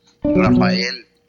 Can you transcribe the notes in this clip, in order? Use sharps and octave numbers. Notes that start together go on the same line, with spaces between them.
D4
F#3
B2
F#3